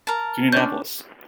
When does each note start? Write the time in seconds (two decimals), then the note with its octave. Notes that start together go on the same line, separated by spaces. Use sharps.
0.07 A#4 A5
0.52 C#4 D4 G6